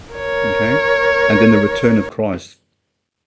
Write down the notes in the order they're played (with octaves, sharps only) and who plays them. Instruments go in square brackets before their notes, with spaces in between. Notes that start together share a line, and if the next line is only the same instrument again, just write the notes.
[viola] A#4 C#5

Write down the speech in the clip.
Okay? And then the return of Christ,